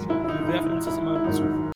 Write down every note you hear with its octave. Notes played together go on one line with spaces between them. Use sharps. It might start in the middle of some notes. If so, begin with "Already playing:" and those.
Already playing: G#2 D#3 F#3
E4
E4
D#4
D#4
E4
E4
E4
G#2 D#3 F#3 D#4